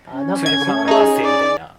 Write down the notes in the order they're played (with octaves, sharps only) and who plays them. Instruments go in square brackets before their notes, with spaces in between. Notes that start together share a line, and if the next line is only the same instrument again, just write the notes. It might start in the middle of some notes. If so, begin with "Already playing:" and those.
[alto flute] C#4
[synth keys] G#6
D#4 G#4
[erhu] D5